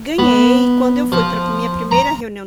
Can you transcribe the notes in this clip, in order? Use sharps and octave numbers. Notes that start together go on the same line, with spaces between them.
B3
F3
A#5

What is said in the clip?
ganhei. Quando eu fui para a minha primeira reunião